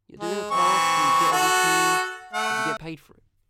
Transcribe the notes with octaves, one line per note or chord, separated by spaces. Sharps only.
G#3
E3 C4 C#6
F#4 A4
A3 F#5